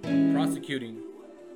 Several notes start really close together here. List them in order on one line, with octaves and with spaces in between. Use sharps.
E3 C#4 G#3